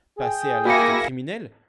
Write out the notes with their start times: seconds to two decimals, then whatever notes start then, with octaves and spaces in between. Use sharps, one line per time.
0.19 G#4 G5
0.66 A#3 E4 F#4 G#5 A#6 C#7